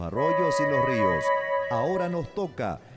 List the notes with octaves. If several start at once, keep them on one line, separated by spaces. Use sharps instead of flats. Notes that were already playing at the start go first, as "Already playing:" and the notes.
C#5 D#5 B5